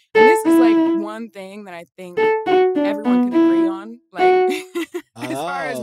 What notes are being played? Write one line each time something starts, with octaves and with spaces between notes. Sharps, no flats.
A4
E4
A4
F#4
D4
B3
E4
F#4